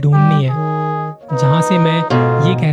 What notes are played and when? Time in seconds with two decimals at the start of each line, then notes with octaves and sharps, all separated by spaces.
0.13 G3 G4
0.50 D#3 G#4
1.31 D#4 B4
2.10 G#2 B2 F4 A4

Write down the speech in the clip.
ढूंढनी है, जहाँ से मैं ये कह